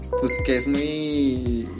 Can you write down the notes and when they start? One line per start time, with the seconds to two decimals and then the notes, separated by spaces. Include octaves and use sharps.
0.13 B4
0.30 C7